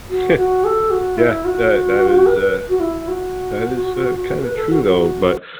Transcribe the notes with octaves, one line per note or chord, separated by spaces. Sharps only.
F#4
F#4
A4
F#4
E4
F#4
B4
F#4
E4
F#4
B4
A4
F#4
F#4